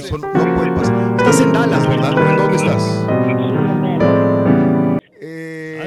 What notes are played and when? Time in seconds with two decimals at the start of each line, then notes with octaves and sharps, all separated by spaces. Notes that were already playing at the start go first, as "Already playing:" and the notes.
0.23 G4
0.34 C#3 F3 A#3 F#4
0.81 A#2 G3 A#3
1.19 B4
1.26 C#3 E3 A3 C4 A#4
1.72 C3 D#3 G#3 C4
2.17 D#3 G3 A#3 B4
2.64 A2 E3 G3
3.08 B2 G3 C4 D#5
3.54 D#3 G3 B3
3.99 A2 F3 G#3 C4 D5
4.45 C#3 E3 G3 B3